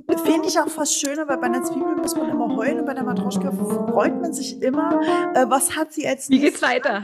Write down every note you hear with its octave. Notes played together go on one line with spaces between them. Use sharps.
E4
D#4
E4
F4
E4
F4
E4
D#4
D4
C4
A#3
G#3
F#3
G3
F#3
G3
G#3
A3
A#3
C4
D4
D#4
F4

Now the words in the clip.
Finde ich auch fast schöner, weil bei einer Zwiebel muss man immer heulen und bei der Madruschka freut man sich immer, äh, was hat sie als Wie geht's weiter?